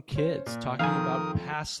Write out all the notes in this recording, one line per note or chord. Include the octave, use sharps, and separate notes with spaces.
C#4 C5
A#2
F2 D#3 A#4 F5 G#5 D#6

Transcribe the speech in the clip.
kids talking about past